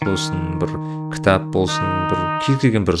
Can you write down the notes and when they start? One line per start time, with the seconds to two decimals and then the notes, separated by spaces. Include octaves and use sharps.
0.02 D#3 F6
1.68 D#4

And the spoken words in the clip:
болсын бір кітап болсын бір кез келген бір